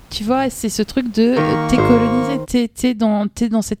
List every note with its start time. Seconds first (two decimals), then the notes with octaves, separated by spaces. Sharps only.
1.37 D#3 A#3 C#6
1.78 G#1 C5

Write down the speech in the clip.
Tu vois, c'est ce truc de euh, t'es colonisé, t'es t'es dans, t'es dans cette